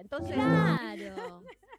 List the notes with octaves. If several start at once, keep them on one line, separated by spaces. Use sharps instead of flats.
A2
C4
E3
A3